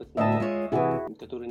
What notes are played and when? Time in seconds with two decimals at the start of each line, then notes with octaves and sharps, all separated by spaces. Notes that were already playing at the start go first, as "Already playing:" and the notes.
0.17 D2 A2 D#5 E5 A5
0.40 G#3 F4 C#5
0.72 C3 E3 E4 F#4 G#4